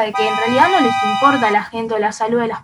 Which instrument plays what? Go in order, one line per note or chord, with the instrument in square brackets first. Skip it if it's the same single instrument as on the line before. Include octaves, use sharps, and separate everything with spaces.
[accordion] G5 B5 D#6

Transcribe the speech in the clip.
de que en realidad no les importa a la gente o la salud de las